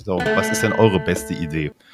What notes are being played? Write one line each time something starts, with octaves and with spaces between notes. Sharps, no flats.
B3
A3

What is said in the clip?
So, was ist denn eure beste Idee?